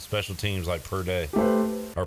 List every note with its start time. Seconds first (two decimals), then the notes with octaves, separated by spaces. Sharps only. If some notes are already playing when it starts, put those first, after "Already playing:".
1.33 G4
1.36 A3
1.38 C5
1.41 B4